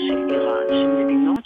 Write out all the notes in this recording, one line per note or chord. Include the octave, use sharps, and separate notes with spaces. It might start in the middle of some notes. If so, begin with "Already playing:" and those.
Already playing: C#4 F#4
D4 D5
A4 C#5
C#4 C#5
C#4